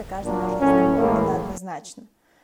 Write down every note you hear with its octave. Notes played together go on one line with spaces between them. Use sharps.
A#2 F#3 A#3 D4
A2 F#3 A3 C#4
A2 E3 G#3 A#3